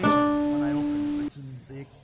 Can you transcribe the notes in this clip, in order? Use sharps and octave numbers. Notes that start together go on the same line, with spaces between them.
D4